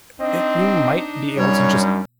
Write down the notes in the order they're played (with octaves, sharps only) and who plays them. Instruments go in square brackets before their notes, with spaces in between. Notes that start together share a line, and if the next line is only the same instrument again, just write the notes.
[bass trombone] C4 [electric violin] D4 D#4 [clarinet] D#5
[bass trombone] F#2 [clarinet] G3 [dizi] C#5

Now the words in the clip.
it you might be able to just